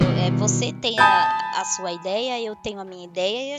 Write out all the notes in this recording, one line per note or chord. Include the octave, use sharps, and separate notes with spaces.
B2 D#3 E3 G3
G#5 A5 B5 D#6 G6 A6